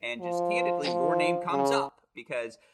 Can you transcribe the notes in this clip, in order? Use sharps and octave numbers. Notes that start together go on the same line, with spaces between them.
F3
F3
C#3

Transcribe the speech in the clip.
And just candidly, your name comes up because,